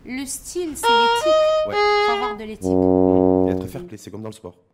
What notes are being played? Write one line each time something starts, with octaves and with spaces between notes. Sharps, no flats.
A#4
D#5
G#4
F#2